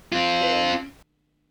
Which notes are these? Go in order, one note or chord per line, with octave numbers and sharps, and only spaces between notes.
C4 F4